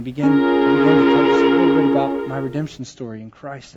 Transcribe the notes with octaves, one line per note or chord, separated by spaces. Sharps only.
C#4 F4 G#4 A#4